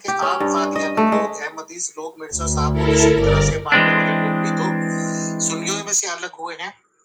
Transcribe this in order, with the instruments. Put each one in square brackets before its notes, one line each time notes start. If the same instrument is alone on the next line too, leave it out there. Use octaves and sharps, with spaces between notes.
[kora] G4
C#4
G2
D#5
A3
G#3
[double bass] D2
[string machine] E4 A4 A#4
[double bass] G1 [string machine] A#4 D5
[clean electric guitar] E3 G#3 C4 D4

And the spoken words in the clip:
کہ آپ قادیانی لوگ احمدیز لوگ، مرزا صاحب کو کسی بھی طرح سے ماننے والے لوگ بھی تو سنیوں میں سے الگ ہوئے ہیں۔